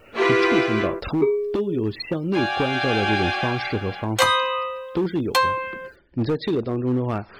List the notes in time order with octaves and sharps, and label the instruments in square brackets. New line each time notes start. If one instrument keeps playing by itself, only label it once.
[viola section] E4 F4 G4 B4
[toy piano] G#4
[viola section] F#4 D5 F5 G5 G#5
[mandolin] C5 B5 D#6
C5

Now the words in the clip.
和畜生道，他们都有向内关照的这种方式和方法，都是有的。你在这个当中的话，